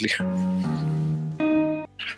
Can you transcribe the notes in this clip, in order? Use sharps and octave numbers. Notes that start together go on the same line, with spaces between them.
F#2
D#2
D#4